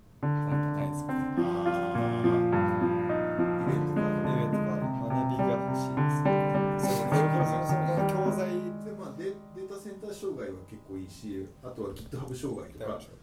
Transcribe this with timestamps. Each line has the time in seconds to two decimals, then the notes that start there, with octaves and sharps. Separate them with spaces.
0.23 D3
0.51 D3
0.80 D3
1.09 C4
1.37 F3
1.66 F4
1.95 A#2
2.24 F3
2.52 G2
2.81 F3
3.09 D#4
3.39 F3
3.66 D3
3.96 G#3
4.24 D3
4.53 G#3
4.81 C3
5.10 C3
5.39 G3
5.68 C3
5.97 D3
6.25 G3
6.54 G3
6.83 G3
7.12 D#3
7.40 D#3
7.69 D#3
7.97 G3
8.26 G#3